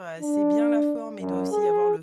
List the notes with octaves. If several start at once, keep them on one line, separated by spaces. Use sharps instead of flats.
D4
F#2
G#4